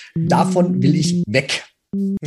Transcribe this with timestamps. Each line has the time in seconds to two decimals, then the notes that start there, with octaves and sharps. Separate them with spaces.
0.16 E3
0.27 F3
0.39 F#3
0.87 F3
1.04 F3
1.93 G3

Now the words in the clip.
davon will ich weg. Mhm.